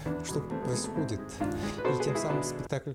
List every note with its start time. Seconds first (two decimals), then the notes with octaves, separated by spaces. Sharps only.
0.06 E2 B3 D4
0.29 B2 G#3
0.50 E2 A3 C4
0.62 G#3 B3
0.73 B2 G#3
0.84 A3
0.95 G#2 C4 E4
1.18 G#3
1.40 G#2 D4 F4
1.63 G#3
1.78 B4
1.84 B2 A4 C5
2.00 G#4 B4
2.07 G#3
2.15 E4 G#4
2.29 B2 B3 D4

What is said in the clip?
что происходит. И тем самым спектакль